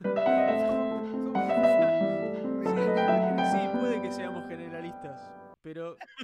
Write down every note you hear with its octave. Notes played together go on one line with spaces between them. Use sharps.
G3 B4
E5
C4 F#5
D#5
A3 E5
C4
A3
C4
G3 F#5
E5
B3
E5
E3
G3
A3
C4
F#3 A4
B4
A3 D#5
G5
F#3 E5
F#5
C4
G5
G3
B3